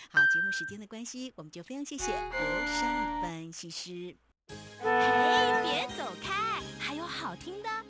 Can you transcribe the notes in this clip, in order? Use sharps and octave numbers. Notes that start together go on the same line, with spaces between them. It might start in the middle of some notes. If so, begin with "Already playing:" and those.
G6
D#1 F#4 G#4
A#3 D4 C5 F#6 C7
A#5
B3 A4